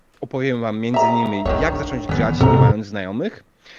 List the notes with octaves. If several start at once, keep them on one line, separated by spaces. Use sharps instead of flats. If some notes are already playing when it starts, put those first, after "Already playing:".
E5 A#5
D#3 B3 D4 C#5
D#3 E3 B3 C#4
A2 C3 A#3 A4 A#5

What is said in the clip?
opowiem wam między innymi jak zacząć grać nie mając znajomych,